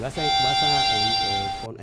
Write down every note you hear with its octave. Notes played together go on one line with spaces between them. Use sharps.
F5 G5